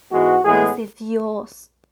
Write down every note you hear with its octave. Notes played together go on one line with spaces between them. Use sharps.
G#2 E3 G#3 B3 F#4
A2 E3 G#3 B3 G#4